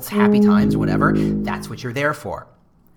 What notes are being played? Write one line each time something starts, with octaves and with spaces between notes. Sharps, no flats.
G#3
G#1